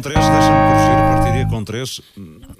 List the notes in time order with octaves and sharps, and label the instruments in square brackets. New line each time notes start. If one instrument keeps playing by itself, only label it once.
[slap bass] G#1 [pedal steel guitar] D#4 [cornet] C#5 [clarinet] G5